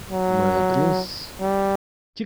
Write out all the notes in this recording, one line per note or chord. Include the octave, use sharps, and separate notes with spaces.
F#3
G3